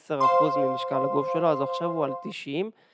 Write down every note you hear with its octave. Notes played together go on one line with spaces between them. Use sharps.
C5 F5 C6